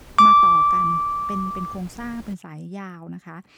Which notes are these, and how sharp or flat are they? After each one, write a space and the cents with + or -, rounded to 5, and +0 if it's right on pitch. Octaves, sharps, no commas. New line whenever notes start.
D6 -10